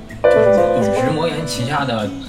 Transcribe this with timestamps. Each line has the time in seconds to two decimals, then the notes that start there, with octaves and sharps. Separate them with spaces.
0.24 F3 B4 D5
0.36 A3
0.46 G3
0.57 F3
0.68 F3
0.82 G3
0.97 C4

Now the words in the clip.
就是滚石魔岩旗下的